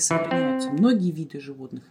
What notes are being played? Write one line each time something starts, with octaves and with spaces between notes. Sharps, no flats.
E3
C4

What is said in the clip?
сохраняются многие виды животных